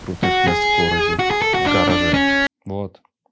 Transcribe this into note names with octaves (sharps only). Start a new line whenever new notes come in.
F#4
G#4
F#4
G#4
A4
F#4
D4
D4
C#4